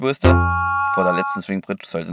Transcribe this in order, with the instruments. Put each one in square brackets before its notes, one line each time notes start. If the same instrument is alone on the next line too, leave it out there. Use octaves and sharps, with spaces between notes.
[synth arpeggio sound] F2 [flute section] G#5 C#6 F6